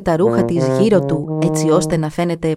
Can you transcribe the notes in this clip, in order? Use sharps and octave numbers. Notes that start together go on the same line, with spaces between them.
A#2
C3
C#3
D#3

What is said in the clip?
τα ρούχα της γύρω του έτσι ώστε να φαίνεται